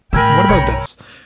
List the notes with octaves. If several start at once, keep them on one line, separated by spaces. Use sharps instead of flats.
A2 A#4 G5 G#5 B5 E6
B1 G2 C#5 A#5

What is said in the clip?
what about this?